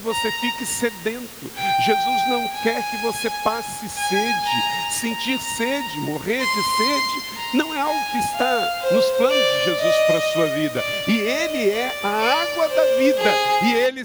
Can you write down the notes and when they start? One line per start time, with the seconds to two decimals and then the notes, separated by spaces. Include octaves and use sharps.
0.11 A#5
1.57 G5
2.05 G5
2.52 G#5
3.98 G#5
4.47 A#5
4.95 A#5
6.41 C6
7.37 A#5
7.86 G#5
8.33 F5
8.82 C5
9.30 D5
9.78 D#5
10.76 D5
11.23 D#5
11.72 D5
12.20 D5
12.68 C5
13.18 G#4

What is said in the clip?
você fique sedento, Jesus não quer que você passe sede. Sentir sede, morrer de sede, não é algo que está nos planos de Jesus para a sua vida. E Ele é a água da vida, e Ele